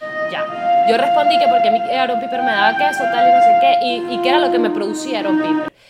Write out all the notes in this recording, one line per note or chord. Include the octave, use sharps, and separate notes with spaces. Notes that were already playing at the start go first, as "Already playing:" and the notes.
Already playing: D#5
F5
F5
F5
G5
F5
F4
D#4
D#4